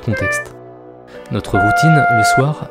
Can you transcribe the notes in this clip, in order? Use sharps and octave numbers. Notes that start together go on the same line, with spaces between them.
C5
D5
F5